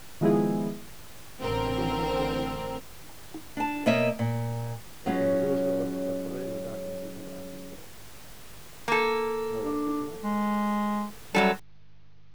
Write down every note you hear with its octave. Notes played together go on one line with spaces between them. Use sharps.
D#3 F3 G#3 B3 E4 G#4
A1 D3 C4 A#4
D4 A5
B2 A#3 A#4 C#5 D#5 E5
A#2
F#3 G#3 B3 C#4 F4
A#3 A4
D4
G#3
F#2 F#3 G3 A4